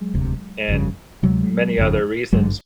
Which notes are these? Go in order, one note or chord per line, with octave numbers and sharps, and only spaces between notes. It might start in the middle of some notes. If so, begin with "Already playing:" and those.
Already playing: F#3 G#3
E1 D2 C3
G1 F2 C#3
D2 C3 F#3 G#3
G1 F2 C#3
G#1 G2 D3 F#3 G#3